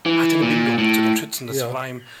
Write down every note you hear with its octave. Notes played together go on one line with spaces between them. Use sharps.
E3
A#2
A2